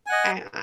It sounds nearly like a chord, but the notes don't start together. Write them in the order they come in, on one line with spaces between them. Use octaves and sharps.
G#5 F#5 D#5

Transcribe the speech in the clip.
I,